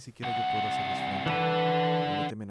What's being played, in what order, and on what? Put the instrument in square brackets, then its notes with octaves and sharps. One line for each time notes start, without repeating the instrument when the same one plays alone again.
[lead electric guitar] C2 F#5
[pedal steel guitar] E3 A4 B4 [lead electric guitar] D4 F#5